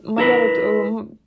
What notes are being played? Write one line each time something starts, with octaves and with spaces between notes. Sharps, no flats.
E4 A#4 B4